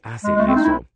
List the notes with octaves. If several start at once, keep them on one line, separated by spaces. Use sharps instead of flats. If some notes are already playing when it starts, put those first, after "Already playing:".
G#3
G#3
A3
C4
D#4
E4